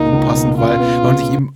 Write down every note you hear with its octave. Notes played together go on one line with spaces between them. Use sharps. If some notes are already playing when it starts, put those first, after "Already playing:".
Already playing: C#2 A#3 D#4
C#2
B2
C#3 F4
B3
C#3